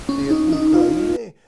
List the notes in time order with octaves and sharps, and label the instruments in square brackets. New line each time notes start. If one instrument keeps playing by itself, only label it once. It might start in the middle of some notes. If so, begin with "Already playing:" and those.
[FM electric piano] C#4
D#4
D#4
F4